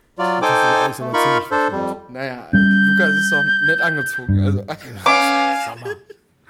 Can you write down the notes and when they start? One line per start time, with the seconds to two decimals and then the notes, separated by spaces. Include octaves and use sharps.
0.19 F#3 F4 D5
0.42 D#4 A4 C5 G5 G#5 D6
1.00 A3
1.13 D#4 F4 A#4 B5 C#6
1.51 D4 A4 C5
1.72 F2 G3
2.53 G3 C#4 G6
4.29 G2
5.06 B3 C#4 F5 G#5 D6